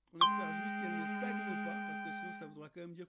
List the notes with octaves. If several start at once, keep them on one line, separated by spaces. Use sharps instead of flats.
G#3 G5 C6